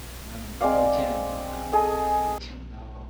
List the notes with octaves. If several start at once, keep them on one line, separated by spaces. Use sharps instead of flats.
G#3 C4 D5 F5
G#4 A4 D#5